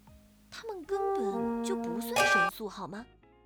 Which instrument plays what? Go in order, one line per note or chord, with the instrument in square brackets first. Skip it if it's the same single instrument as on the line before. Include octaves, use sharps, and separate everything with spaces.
[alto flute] G4
A#3
[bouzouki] G4 D5 G#5